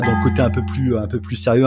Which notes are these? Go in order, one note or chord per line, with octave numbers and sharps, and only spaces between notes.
F2 F#3 G#3 G5 D#6